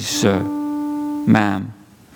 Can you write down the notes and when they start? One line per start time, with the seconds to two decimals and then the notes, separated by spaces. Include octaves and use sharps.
0.11 D4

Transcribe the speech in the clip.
sir ma'am,